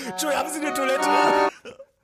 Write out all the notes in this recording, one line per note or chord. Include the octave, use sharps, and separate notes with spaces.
F#3
F#4 D#5
G3 D4 D#4 F#4 C#6 F6